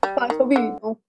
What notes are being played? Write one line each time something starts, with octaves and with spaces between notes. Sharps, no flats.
G3
D#3
D3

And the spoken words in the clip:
Państwo widzą.